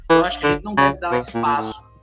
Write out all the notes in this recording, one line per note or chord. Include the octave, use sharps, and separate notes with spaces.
E3
D3
C#3
B2
A#2
A#2
A2